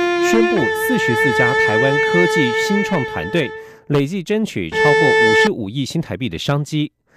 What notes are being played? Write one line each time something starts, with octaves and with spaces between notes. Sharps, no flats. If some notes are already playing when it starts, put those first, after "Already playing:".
Already playing: F4
A4
A4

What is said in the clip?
宣布四十四家台湾科技新创团队累计争取超过五十五亿新台币的商机。